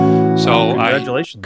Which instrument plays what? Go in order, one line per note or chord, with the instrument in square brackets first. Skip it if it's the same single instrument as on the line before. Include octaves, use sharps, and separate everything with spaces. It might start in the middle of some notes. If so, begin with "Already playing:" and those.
Already playing: [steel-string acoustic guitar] A2 E3 C#4 [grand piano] F#4